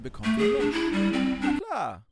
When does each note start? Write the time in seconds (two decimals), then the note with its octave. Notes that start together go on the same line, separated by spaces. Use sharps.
0.24 A3
0.38 G#4
0.60 D4
0.73 E4
0.93 G3
1.13 C4
1.42 D4